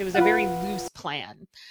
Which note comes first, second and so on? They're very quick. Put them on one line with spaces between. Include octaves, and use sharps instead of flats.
F#5 F4 B4